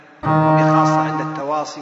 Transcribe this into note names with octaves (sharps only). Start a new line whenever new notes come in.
D#3